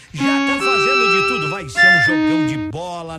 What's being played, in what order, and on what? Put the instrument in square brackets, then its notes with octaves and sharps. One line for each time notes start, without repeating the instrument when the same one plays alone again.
[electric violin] C#4 C#5
G4 E6
F5 A6
D#4